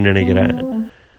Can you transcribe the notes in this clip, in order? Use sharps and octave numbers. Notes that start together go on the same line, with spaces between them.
B3
B3
C4
A3